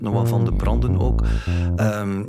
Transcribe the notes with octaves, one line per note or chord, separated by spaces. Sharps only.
A#2
G1
A#1
F#2
A1
F2
A2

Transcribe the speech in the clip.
Noah van den Branden ook. Um,